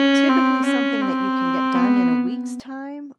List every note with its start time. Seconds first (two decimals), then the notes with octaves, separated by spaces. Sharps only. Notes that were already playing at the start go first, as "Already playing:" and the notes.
Already playing: C#4
0.29 C4
0.65 C#4
1.01 C4
1.75 B3